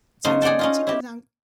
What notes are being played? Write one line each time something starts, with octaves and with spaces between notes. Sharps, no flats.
C#3 F#3 D#4 C5
G#4 D5 F#5 G5 A5
C#4 D#4 F4
E4 G4